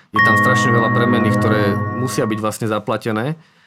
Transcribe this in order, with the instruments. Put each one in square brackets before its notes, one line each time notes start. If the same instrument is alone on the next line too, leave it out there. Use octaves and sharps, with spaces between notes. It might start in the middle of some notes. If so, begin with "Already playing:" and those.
[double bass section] G#2 B2 [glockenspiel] C#6 A#6